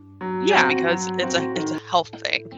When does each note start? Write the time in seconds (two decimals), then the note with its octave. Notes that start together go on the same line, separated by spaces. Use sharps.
0.21 F#3
0.55 C4 F#4
0.88 F#3
1.22 C4 F#4
1.56 D#3